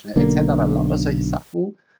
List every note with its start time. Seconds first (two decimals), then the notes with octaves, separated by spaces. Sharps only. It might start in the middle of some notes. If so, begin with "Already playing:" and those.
0.16 B1 D3 A#3